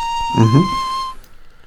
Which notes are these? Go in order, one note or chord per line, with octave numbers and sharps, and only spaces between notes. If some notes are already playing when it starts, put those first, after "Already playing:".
Already playing: A#5
C6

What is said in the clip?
Mhm.